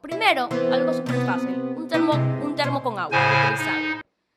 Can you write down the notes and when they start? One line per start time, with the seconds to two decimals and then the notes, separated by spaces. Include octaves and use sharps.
0.11 E4
0.51 E3 B3 C4
1.06 C3 B3
1.94 E4 G4 B4
2.12 G2 C3 G#3
2.64 B2 C5
3.12 A2 C#3 C5 G#5
3.58 D#4